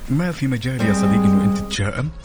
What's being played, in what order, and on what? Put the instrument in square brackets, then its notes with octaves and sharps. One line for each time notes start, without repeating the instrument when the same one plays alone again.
[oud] G3 C4 [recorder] G#3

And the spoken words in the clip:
ما في مجال يا صديقي إنه أنت تتشائم